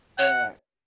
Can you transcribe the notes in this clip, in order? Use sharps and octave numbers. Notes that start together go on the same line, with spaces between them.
C#5 F#5